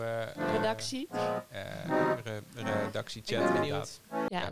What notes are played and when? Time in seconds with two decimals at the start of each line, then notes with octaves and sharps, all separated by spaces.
0.37 G2 D3 F3 A3 D4
1.12 A#2 F3 G#3 B3
1.86 E2 B2 G3 C4 D#4
2.61 G2 D3 F#3 A3 C4
3.36 E2 B2 G#3 C#4 F4
4.11 E3 A3 C#4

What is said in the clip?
eh, eh, Redactie. eh, re- redactie ik chat ben benieuwd. inderdaad. Ja, Ja.